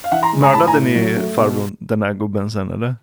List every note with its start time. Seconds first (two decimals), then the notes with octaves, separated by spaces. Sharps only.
0.04 F5
0.11 E3 E5 F#5
0.22 A#5 C6
0.33 G#3
0.43 G#5 A#5
0.53 A2 A5 B5
0.67 G#5 A#5
0.75 A2
0.95 F#3
1.17 A3
1.37 B2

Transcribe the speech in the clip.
Mördade ni farbrorn, den här gubben sen eller?